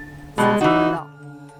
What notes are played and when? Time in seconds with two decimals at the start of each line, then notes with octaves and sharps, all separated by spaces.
0.38 B2 G3 G#3
0.61 E3 D#4 F#4